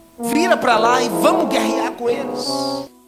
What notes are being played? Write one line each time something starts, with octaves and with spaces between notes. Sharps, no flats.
A#3
E3 B3 D4 F4 A#4
F3 G#3 A#3 E4
A3 C4 C#4 E4
D#2 G#2 C#3 B3
C3 C#4